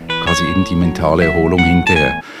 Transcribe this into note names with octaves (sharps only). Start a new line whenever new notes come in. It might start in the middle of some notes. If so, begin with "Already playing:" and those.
Already playing: E2
E3 B4
C#5
A2
F#3
F#3 E5
A2 F#5
A5
E2 G#5